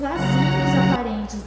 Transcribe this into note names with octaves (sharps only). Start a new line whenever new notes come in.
D#2 C#3 F#3 F#5 A#5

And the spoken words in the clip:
vasinhos aparentes